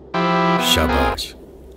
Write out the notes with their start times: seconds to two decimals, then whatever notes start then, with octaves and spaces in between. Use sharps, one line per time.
0.14 F3 E4 G4
0.58 B3
0.89 C4 F4 G#4 A#4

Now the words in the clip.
شاباش،